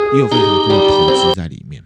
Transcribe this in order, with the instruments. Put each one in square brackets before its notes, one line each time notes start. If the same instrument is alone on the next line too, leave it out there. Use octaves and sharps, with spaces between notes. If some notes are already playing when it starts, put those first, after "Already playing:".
Already playing: [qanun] G#4
[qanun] D#4 [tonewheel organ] G4
[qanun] G3
C4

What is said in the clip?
也有非常多的投资在里面。